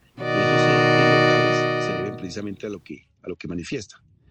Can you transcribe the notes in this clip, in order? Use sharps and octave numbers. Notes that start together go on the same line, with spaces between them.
B2 D#3 F#4 D5 D#5